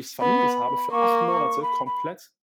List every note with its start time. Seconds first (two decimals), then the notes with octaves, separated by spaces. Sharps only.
0.21 B3 B5
0.91 A#3 C#6
1.28 C#6
1.63 B5
1.86 B5